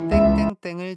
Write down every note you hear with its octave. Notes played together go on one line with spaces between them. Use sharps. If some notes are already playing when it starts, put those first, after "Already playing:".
Already playing: E3
C#2 E5